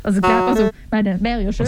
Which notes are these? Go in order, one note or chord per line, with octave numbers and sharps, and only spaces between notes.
F#3
A3